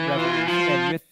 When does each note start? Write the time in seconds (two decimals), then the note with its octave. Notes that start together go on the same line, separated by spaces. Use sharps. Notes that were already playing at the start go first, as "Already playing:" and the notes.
Already playing: E3
0.18 F4
0.48 F3 F4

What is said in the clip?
revolution. And with